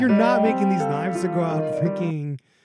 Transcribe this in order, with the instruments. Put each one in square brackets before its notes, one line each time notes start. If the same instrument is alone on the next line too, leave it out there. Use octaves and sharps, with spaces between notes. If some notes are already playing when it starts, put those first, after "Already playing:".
[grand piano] G3 [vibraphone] D#5
[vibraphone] D5
D#5
G5
[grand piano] C4
[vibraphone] G5
[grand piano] A4 [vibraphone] F5
[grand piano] F4
[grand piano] D#3 [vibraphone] D#5
[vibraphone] D5
[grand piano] G3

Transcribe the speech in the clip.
you're not making these knives to go out freaking